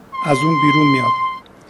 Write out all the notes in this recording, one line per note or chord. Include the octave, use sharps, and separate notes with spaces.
C6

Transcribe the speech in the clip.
از اون بیرون میاد